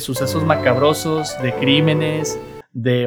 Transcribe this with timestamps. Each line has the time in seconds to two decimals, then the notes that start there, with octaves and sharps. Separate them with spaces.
0.16 G2 D3 F#3 C5
0.50 E5
0.67 E5
0.84 F#5
1.18 F#5
1.29 D5
1.40 C5
1.51 A2 F#3 B3 D4 A4
2.20 A4
2.30 A4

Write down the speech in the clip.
sucesos macabrosos, de crímenes, de